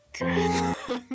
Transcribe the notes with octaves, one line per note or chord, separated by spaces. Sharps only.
F2 C5
G#4
F3 A#3 A#4